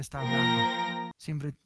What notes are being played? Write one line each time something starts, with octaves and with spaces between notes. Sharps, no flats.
F3 A#3 A#4 G5 A#5 A#6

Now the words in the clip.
está hablando. Siempre